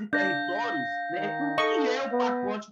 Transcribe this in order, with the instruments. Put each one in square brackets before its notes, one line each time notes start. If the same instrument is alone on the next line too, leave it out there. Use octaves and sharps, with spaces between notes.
[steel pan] D4 [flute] F5 [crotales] G6 A#6
[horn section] D#3
[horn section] D#4 A4 [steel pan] D#5 C#6
[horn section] B3